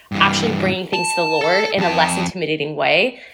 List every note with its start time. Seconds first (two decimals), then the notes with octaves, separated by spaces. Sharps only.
0.12 G2 E3
0.93 A5
1.41 A4 A5
1.78 F2 A5